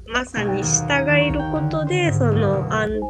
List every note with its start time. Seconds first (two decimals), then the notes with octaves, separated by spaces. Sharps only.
0.36 B1
0.62 D#2
0.90 A#5
1.08 D#3
1.21 C#5
1.39 G5
1.55 D3
1.87 C5
2.06 G#2
2.32 F#1
2.53 B2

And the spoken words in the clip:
まさに従えることでその安